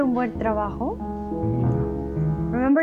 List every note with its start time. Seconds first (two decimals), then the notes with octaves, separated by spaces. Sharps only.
0.03 E3
0.35 C#2
0.67 C#3
1.00 G#3
1.31 E3
1.43 A2
1.53 B2
1.63 C#2
1.74 C#3
1.96 C#3
2.16 D#3
2.28 G#3
2.39 E3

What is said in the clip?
un buen trabajo, no. Remember,